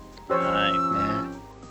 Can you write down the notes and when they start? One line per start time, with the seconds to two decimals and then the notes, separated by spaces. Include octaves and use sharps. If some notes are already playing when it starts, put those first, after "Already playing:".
0.30 F3 C#4 G4 C5 C#5 E6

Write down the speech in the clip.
はい。ね。